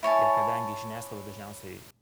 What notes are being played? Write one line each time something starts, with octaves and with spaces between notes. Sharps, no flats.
E4 C#5 G#5 A5